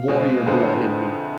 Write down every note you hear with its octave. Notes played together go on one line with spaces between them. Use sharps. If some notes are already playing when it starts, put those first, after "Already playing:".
Already playing: F5
B2 G#3 C4
F2 D3 G#3 B3 C5
E4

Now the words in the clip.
warrior blood in me.